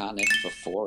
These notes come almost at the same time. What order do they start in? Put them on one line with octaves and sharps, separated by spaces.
D#7 C#7 E7 A6 G7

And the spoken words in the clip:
on it for four